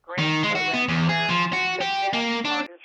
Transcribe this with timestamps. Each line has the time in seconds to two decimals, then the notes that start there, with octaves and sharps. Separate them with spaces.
0.19 D#3
0.43 G#3
0.55 F#4
0.74 B3
0.88 E2
1.09 G#4
1.29 F3
1.53 F#4
1.81 G4
2.13 A#3
2.45 D4